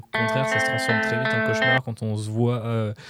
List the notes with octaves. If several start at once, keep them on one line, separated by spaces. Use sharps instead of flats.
A3
C4
A3
A3
C4